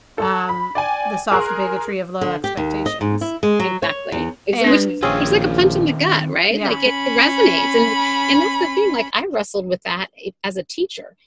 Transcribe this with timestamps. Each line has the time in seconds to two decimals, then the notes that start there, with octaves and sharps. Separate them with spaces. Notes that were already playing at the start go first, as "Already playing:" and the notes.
0.18 A4 A5
0.49 B5
0.75 D5 G5 G#5
1.32 G#4 A#4 C6 F#6
2.21 D3
2.44 G4
2.57 D#2
2.86 D#5
3.01 G#2
3.21 E4
3.43 G#3
3.60 F#3
3.82 C#5
4.12 E2
4.64 D4 B4
5.03 A#1 D#3 C4 C#4 F4 G#4
6.67 C#4 B5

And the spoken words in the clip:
um the soft bigotry of low expectations exactly. And, it's like a punch in the gut right? Yeah. like it, it, resonates. And and that's the thing like i wrestled with that eh, as a teacher.